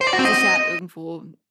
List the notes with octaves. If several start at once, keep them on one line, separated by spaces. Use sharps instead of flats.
C5
D5
F#4
C4
D#5